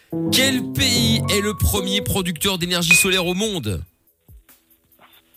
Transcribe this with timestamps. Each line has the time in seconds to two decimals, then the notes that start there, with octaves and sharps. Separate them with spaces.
0.12 E3
0.26 G#2
0.46 C3
0.81 G2
0.96 F#1
1.24 C#6
1.76 B3
2.91 D#7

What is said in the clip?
Quel pays est le premier producteur d'énergie solaire au monde?